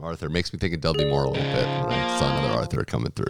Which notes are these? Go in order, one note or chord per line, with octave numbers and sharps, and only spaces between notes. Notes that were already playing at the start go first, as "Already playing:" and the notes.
G#4 D5
C#3 F3 D#4
A#3